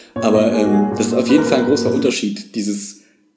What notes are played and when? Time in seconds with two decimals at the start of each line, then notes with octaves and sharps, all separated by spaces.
0.16 A#2 C#5
0.34 A#2 D#5
0.53 A#3 G#4
0.65 F#4
0.72 F#3 G#4
0.91 A#2
1.10 A#2
1.29 A#3 B4
1.38 A#4
1.46 F#3 B4
1.67 A#2
1.86 A#2